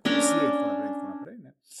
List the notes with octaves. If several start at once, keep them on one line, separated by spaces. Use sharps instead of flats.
C#4 D4 A#4